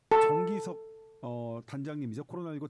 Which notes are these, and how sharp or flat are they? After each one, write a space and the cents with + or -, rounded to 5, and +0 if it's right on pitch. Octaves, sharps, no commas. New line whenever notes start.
A4 +10 A5 +0